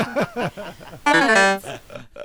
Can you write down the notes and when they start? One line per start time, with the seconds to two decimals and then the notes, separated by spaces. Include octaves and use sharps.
1.06 D4
1.14 E3
1.21 C#4
1.28 A3
1.35 G3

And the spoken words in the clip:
But um,